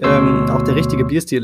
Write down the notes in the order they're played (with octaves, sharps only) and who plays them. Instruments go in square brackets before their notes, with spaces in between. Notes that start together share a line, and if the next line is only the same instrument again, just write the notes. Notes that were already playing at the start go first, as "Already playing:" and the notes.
[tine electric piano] D2 B2 C#5 C6 E6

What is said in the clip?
ähm, auch der richtige Bierstil